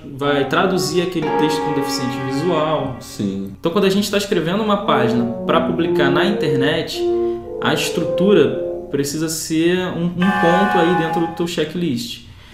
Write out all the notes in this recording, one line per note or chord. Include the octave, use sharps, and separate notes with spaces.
C4
F#4
C#4 G4 G#4 A#4
A3
F#3
B2
F3
A#4
A#3 F4
G#2 D3 G#4 A4 B4
D#2 A#2 C4 C5
F3 G#3 C4 F4 F#4 D5
F#4 C5 D5 G#5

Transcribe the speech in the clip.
vai traduzir aquele texto com deficiente visual. Sim. Então, quando a gente está escrevendo uma página para publicar na internet, a estrutura precisa ser um, um, ponto aí dentro do teu checklist.